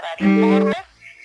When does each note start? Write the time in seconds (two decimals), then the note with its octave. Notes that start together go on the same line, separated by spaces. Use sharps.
0.20 G3 D#4
0.36 A4
0.51 D5